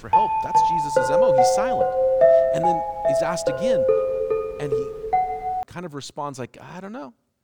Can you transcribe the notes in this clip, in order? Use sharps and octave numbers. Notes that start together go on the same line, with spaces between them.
A5
A5
C5
F#5
C5
E5
G#5
E5
C5
A4
A4
A4
F#5